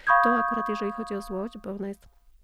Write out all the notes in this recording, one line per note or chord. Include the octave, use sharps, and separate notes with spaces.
F5 B5 C#6 D#6 G6 G#6